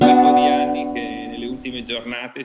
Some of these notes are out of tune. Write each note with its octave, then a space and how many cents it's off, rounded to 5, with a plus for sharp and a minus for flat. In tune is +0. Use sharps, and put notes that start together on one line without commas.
B3 +25 D4 -5 F#4 +0